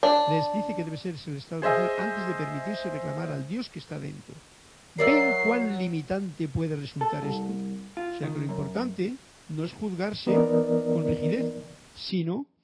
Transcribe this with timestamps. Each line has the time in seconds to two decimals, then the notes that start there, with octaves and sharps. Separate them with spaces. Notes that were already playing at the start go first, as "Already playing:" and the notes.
0.03 D4
1.62 G#4 C5 D#5 E5 G#5
4.98 F#3 A#4 D5 E5 C7
7.01 A4
7.22 C2
7.97 F4
8.23 D#3
8.49 F#2
10.26 E3 B3 D#4 A#4 D5 D#5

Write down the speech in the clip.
les dice que debe ser el estado perfecto antes de permitirse reclamar al Dios que está dentro. ¿Ven cuán limitante puede resultar esto? O sea que lo importante no es juzgarse con rigidez, sino